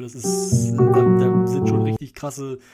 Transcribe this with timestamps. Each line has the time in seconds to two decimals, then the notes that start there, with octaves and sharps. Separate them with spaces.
0.24 F#3 G4
0.52 A#2
0.78 A#2 F#4
0.87 G4
0.94 F#4
1.06 F#3
1.33 F#3
1.62 A2